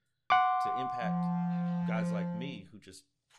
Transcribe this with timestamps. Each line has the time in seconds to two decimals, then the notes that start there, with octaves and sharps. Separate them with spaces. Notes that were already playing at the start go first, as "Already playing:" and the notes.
0.30 F#5 C6 D6
1.02 F3